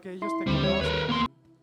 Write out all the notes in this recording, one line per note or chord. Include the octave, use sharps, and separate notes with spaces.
E4 C6
D#2 D3 G3 C4
G4 C#5 E5
D#2 A#4 B4
A#3 C6